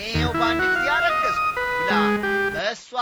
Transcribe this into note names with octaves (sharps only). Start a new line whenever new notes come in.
D#2
E4
F#4
F5
D#5
D#6
D#6
B4
G#3
G4